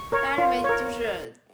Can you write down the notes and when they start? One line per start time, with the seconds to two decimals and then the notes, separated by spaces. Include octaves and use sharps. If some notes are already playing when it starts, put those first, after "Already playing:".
Already playing: C#6
0.12 A#4 C#5
0.38 F4
0.64 A#4 C#5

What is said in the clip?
大家认为就是